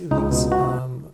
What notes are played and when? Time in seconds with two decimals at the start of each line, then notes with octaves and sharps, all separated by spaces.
0.11 C#2 D#4
0.31 B2
0.52 B2 F#4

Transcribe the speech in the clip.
übrigens, ähm,